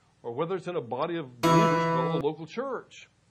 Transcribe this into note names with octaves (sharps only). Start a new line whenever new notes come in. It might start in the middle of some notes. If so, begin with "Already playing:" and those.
E3 E4